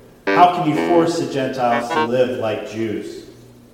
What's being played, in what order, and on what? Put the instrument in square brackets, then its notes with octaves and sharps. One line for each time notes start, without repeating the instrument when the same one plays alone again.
[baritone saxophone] G2
E2
C#3
E3
D#3